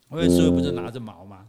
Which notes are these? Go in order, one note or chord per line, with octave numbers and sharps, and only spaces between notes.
F2